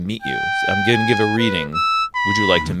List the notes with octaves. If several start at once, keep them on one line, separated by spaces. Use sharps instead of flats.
G5
G#5
B4
E6
B5